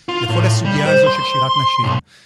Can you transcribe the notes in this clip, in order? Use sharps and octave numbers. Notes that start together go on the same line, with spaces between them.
F4
A2
G3
C5
C6
B1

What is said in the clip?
לכל הסוגיה הזו של שירת נשים.